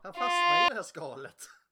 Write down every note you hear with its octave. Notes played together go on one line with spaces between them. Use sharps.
F4